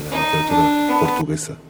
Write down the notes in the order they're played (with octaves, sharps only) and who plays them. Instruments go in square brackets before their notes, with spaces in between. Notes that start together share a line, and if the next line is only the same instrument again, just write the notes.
[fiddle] D#4
D4
B3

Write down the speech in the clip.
la literatura portuguesa.